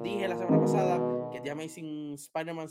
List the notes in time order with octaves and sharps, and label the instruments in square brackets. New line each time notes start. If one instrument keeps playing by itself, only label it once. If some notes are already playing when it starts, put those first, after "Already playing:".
Already playing: [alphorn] A#2
[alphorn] B2 [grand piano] D#3 G#3 D#4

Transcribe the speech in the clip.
dije la semana pasada, que es The Amazing Spider-Man